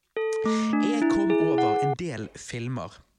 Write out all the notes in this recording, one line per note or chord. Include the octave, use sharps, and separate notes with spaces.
A4
A3
D4
E4
G#4
F#5